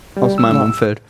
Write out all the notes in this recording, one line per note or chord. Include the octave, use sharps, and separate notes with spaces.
G3
E6